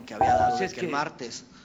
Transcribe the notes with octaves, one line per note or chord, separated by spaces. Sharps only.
G5
F#5
E5
F#5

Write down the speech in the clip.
que había dado pues que, el martes.